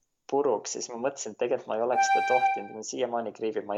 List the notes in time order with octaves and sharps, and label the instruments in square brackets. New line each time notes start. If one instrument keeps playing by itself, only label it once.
[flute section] G5